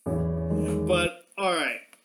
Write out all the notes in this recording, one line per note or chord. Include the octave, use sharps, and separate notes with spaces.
E2 C#4 E4
D#3 G#3